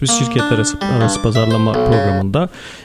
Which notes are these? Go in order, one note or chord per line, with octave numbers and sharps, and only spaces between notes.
A#3
D4
G3
G2
D6
E5
C5
B1
C#3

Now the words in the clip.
Biz şirketler arası, arası pazarlama programında